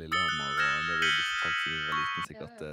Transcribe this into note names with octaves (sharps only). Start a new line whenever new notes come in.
D#6 E6 A6 C#7 G7
F#6
F6 F#6 G#6 A#6 E7
G6 B6 C#7 D#7 F#7 G7
C#6